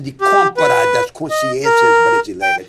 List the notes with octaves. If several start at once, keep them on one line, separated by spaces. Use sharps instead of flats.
G4
B4
D#5
A#4
G5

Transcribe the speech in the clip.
de compra das consciências brasileiras.